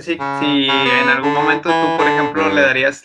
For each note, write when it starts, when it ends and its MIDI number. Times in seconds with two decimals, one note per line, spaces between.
0.20 0.53 49
0.69 0.80 49
0.85 1.13 59
1.23 1.54 50
1.67 1.95 52
1.98 2.28 50
2.35 2.65 43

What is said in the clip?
si, si en algún momento tú, por ejemplo, le darías